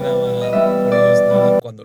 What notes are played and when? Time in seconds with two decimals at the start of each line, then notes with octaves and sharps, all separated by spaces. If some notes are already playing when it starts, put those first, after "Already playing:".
Already playing: E3 G3 B3 F5
0.41 D#5
0.52 E3 G3 B3 E5
0.92 D5
1.31 E3 G3 B3